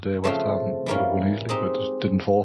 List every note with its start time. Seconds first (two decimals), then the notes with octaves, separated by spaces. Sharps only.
0.24 C#3 F3 A3 C4 F4
0.86 E3 G3 A#3 C#4 F4
1.49 G#3 C4 D#4 G4